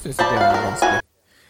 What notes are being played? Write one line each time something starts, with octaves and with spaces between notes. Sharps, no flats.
C5 D5 E5 A5 B5
F5 F#5
F#3 A#4
E3 F#4 A4 G#5